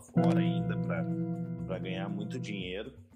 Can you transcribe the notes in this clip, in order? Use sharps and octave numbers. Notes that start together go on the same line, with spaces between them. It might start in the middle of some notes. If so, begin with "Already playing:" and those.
B2 E3 F3 E4 B4 F5